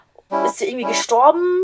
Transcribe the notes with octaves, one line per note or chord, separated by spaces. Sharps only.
G3 C#4 E4
G3 C#4 E4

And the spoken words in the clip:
ist sie irgendwie gestorben,